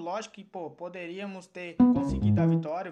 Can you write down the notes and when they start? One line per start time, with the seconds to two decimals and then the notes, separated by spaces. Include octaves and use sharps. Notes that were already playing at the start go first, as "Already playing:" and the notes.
1.80 B3
1.96 C#3
2.09 C2
2.21 G#2
2.38 E3